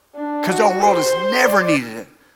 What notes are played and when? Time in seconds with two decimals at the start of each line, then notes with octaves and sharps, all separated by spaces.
0.16 D4
0.48 F#4
0.81 C5
1.46 D5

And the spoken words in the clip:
because our world has never needed it